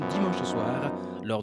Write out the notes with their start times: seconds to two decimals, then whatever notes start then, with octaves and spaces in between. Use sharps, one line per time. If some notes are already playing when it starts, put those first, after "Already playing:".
Already playing: F#2 F3 B3
0.13 D4
0.50 D#4